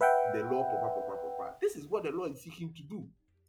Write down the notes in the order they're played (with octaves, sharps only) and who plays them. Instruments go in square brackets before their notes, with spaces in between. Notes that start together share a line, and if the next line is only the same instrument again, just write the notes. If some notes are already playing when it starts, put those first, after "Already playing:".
[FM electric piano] B4 E5 F#5 G5